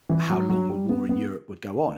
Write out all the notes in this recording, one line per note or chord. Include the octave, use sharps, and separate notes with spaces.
E3
F#3
F#3
G3
B3
B3